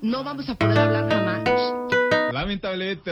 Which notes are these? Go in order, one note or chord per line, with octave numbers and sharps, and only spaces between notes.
A2
D4
D#4
B3
B4
D#4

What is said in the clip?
no vamos a poder hablar jamás. Lamentablemente.